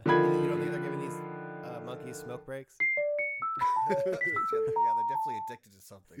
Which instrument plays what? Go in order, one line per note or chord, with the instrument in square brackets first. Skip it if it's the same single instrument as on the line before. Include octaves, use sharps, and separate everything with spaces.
[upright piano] D3 D#3 F3 F4 B5 G#6
[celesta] C7
D5
C#7
E6
B5
A5
C#5
B6
E6
A4
A#5
A5